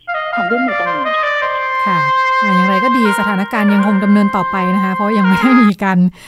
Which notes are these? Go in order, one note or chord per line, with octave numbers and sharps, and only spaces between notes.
F5
D#5
F5
F5
D5
C5
D#5
D5
C5
A#4
D5
A#4
C5
A#4
G#4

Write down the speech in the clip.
ความร่วมมือตรงนี้ค่ะค่ะอย่างไรก็ดีสถานการณ์ยังคงดำเนินต่อไปนะคะ เพราะยังไม่ได้มีการ